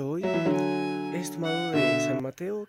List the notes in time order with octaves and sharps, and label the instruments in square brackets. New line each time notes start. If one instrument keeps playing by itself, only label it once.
[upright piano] F#3 [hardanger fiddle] E5
[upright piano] E3
D3 F#3
[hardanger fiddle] G#5
F#5
[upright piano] B2 D3 [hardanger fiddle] E5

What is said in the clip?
hoy es tomado de San Mateo